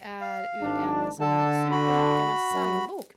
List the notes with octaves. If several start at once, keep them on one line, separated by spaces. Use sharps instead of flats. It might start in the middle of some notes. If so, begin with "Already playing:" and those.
F5
G#1 G#2 D4
D3 A4 A5
F#4 B5
F#2